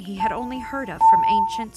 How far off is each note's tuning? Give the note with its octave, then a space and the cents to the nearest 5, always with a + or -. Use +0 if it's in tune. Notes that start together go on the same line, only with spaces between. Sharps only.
A5 +10
A5 +30